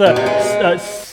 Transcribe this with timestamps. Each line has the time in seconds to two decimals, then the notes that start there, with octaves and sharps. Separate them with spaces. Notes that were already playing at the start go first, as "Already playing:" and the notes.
0.06 B2
0.16 C3
0.26 G#3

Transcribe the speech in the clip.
uh, uh,